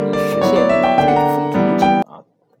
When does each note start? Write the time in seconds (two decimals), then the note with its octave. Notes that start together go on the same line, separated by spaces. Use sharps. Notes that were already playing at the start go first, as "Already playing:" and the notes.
Already playing: D3 G3 A#3
0.13 D5
0.33 D5
0.41 F#3 B3 E4 C#5
0.56 D5
0.69 E5
0.83 G5
0.98 D3 A#3 D4 G5
1.08 F#5
1.16 A#5
1.54 E3 G3 B3 D4
1.82 G5